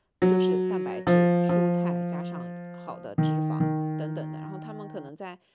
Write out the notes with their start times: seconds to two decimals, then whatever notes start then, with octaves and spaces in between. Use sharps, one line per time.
0.22 F#3
1.07 F3
1.49 F3
3.18 D#3
3.60 D#3